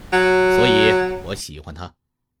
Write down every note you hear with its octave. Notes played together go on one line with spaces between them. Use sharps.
F#3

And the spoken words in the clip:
所以我喜欢他，